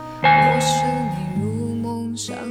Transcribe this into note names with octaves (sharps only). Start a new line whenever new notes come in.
D#2 C5 G#5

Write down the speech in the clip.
我是你如梦山